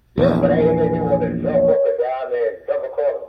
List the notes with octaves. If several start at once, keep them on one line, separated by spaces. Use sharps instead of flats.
A#1 E2
A#2 B3 G#5
C#5